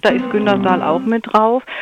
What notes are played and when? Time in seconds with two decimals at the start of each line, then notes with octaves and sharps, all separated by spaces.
0.10 B3
0.18 C4
0.43 B2 G3
0.68 C4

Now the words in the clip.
Da ist Güntersdal auch mit drauf